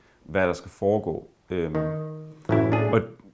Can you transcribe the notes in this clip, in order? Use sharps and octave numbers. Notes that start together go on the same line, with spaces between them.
D#3
A1 F#2 A2 E4
D4 G#4